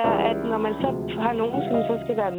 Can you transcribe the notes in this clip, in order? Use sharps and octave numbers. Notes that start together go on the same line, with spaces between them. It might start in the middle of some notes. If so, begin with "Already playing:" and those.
C#2 C#3 E3 G3 D5 E5
D2 C3 F3 G#3
C#2 C#3 E3 G3 F#5
F5
E5
D#5 F5